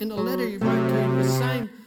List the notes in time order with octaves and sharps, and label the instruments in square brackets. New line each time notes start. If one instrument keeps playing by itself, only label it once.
[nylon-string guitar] F#3
[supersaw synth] C3 [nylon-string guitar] F#3 A3